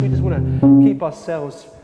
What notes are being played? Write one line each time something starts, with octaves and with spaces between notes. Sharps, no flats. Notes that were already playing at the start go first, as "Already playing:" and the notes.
Already playing: C3
E2
C3
C3 C#4